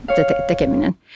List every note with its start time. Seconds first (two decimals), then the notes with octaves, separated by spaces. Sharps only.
0.08 C#5 F5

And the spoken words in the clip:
te- tekeminen.